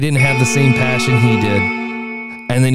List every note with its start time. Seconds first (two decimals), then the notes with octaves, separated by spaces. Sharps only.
0.17 A#3 F#4 A4 C#7 D#7
1.57 C#7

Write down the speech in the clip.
didn't have the same passion he did. And then